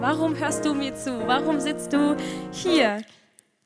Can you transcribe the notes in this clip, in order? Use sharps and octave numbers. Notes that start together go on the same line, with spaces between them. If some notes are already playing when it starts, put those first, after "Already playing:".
Already playing: A#2 F3 A#3 C#4
G#3 D#4 A#4 D#5
F3 A#3 D#4
D#3 F#3 C4
C4 F#4 A#4 D#5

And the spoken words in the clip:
Warum hörst du mir zu? Warum sitzt du hier?